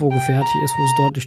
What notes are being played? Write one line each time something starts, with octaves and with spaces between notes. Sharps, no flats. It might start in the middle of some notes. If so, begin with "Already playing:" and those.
G5
A#5
A#5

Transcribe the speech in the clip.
wo gefertigt ist, wo es deutlich